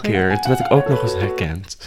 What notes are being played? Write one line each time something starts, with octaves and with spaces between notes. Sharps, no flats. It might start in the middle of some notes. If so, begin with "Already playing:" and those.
F#5
G#5
F#5
F5
C#5
A4
B4
F#4
F#4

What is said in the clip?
keer. En toen werd ik ook nog eens herkend.